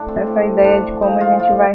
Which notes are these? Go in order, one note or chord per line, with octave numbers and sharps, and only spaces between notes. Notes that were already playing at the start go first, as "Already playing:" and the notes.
Already playing: A2 D4
C4
A2
A2 D4
F3 D#4
F4
A2 F4